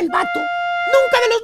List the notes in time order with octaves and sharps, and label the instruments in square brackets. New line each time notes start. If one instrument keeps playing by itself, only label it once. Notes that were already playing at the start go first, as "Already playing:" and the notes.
[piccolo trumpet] F5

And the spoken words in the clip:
el vato, nunca de los